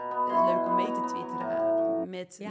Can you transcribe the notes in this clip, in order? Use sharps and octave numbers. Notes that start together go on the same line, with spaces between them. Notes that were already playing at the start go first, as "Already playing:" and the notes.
Already playing: B2 A#5
B3
E4 C6
C#6
B2 C6
B3
F#3 A#5
B3
F#3
A2 A#5
A2
F#3